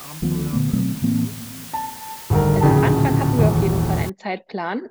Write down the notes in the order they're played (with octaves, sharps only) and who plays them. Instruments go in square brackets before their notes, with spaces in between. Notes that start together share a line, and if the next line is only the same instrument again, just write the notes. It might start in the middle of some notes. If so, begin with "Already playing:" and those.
[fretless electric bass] D2 D#3 F3 B3
A#2 D3 A3 B3
B2 F#3 A3 C4
A2 E3 A#3 C4
[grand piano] A5
G#1 D2 G3 A#4
D1 A#1 C#3 G5 A5
D#1 G#1 E2